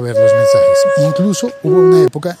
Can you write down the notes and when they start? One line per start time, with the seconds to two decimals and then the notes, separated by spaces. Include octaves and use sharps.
0.14 C#5
1.65 F#4